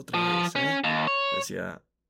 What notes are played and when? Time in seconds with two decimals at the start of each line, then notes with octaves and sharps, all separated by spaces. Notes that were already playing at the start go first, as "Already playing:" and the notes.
0.14 F3
0.56 C#4
0.84 D#2
1.07 C#5